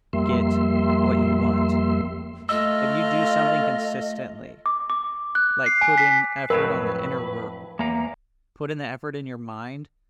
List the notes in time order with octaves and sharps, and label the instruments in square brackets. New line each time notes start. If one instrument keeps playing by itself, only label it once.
[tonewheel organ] F2 G3 A#3 E5 C6
[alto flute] A3 [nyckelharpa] F4 F5 [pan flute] D#5 [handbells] E6
[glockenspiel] D6
D6
F#6
C7
G#5
B6
[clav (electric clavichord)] F2 A2 F#3 [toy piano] A#4 [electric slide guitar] B4
[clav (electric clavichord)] E2 [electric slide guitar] A#3 A#5